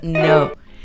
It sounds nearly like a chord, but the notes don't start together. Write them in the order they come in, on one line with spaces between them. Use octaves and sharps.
D#5 F#4 F#5 D5 A4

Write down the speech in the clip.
No.